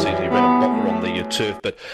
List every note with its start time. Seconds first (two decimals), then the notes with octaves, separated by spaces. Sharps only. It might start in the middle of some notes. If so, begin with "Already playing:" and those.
Already playing: F#2 E3 G3
0.31 B3
0.70 A3